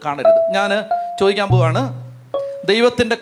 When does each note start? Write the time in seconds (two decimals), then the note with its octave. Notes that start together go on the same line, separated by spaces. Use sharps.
0.25 E5
0.91 F5
1.50 B2
2.34 C#5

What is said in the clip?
കാണരുത്. ഞാൻ ചോദിക്കാൻ പോവാണ്. ദൈവത്തിന്റെ